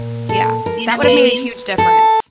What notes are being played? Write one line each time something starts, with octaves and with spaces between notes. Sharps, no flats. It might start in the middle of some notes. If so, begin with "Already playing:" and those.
Already playing: A#2
A4
A#4
B4
A4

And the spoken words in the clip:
Yeah, you that would have made I mean? a huge difference.